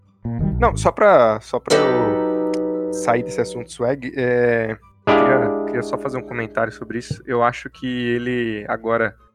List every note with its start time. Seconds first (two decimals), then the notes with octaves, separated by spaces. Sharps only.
0.25 A#2
0.39 F1 D#3 F#3 G3
0.52 B1
0.71 G#1
1.70 F#3 D#4 G4 A4 B4
5.07 G#3 D4 E4 G4 D5 F5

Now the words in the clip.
Não, só pra, só pra eu sair desse assunto swag, é, queria, queria só fazer um comentário sobre isso. Eu acho que ele agora,